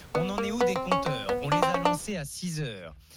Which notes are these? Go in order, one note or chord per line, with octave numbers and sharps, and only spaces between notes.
B3
A#3
B3
C4
C#4
C4
B3
D4
C4
C#4
D4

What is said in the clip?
On en est où des compteurs? On les a lancés à 6 heures.